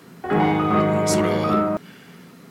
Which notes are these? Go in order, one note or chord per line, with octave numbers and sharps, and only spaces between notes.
F#4
G#2 D#3 F#3 G#4
F#5
D#6
G#2 D#3 F#3 D#6
G#2 F#3
D#6
G#2 F#3 E6